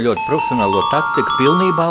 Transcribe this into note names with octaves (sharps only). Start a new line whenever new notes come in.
A5
A#5
A#5
C#6
D6
F6
E6
D6
C#6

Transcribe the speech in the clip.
ļoti profesionālo taktiku, pilnībā